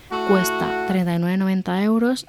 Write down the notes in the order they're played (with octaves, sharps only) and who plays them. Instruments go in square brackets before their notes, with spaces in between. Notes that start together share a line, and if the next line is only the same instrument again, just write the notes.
[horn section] A3 E4 F#4